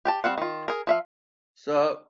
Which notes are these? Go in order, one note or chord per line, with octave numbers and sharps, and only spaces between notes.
G4 G5 A5
G3 C4 F5 F#5
D#3 F4
G#4 A#4
F3 E5 F5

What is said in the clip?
So